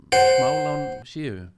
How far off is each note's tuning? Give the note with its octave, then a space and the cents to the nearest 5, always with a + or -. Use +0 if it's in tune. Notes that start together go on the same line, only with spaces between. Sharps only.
C5 +0 F#5 +15